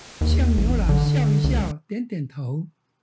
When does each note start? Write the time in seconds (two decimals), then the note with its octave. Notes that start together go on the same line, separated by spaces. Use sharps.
0.21 D#2
0.58 A1
0.89 D3
1.44 C#2